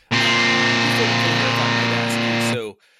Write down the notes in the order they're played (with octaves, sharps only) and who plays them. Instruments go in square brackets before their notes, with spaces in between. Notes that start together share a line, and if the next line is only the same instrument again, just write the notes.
[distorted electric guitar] A#2 C4